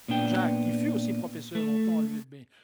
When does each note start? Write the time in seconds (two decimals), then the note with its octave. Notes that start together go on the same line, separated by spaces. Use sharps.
0.08 A#2 B3 D4 G5
1.55 A3